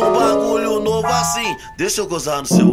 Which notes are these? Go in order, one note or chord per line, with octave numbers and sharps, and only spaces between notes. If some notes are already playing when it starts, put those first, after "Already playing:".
F#4 G#4 D5 E5 A#5 D#6
C#4 G#4 A4 B4 D5 D#5
F5 G#5 B5 D6
A5
F3 F#3 A3 A#3 D#4